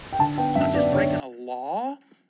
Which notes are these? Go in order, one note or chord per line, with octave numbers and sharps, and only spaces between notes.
G5
D3 A5
B3 G5
F#2 E5
B3 D5
D3 C#5